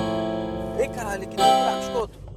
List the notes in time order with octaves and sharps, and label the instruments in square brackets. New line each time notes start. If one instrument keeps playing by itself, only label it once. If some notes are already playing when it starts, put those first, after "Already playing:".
Already playing: [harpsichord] A2 F3 A#3 C#4 E4
G3 C4 E4 G4